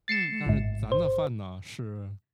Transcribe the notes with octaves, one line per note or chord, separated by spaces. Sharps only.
A6 C7 C#7 E7
A1 G#2
C5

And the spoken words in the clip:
嗯，嗯但是咱的饭呢是